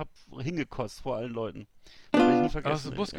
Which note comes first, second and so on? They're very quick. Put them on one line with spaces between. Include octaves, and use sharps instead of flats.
D4 B3 F4